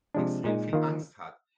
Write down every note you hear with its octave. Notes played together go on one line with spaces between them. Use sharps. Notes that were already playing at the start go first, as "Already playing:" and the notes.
C3 F3 G#3 D4
A#2 G#3 D#4
D#3 A#3 F4